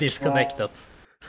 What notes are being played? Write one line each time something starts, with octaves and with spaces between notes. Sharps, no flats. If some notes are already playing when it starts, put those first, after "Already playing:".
C#3